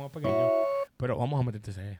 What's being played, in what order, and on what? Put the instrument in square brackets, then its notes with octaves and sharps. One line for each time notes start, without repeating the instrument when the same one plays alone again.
[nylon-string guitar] E4 F#4 [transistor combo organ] C#5